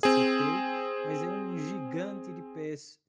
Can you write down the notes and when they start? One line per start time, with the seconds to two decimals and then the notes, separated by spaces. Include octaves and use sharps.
0.03 C4 G#4